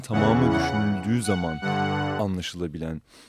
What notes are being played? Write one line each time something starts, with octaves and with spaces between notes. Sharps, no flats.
E2 C#3 E3 F#5
F#5
F#5
G2 D3 F#5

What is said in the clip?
tamamı düşünüldüğü zaman anlaşılabilen